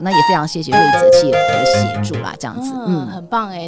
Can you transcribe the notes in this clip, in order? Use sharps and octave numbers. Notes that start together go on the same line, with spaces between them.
A#5
G#3 G#5
F3
F3
D#3 F5
D#3
C3
G#2
G#2
A#2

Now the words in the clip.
那也非常谢谢瑞泽企业的。协助啦，这样子，嗯，嗯很棒哎！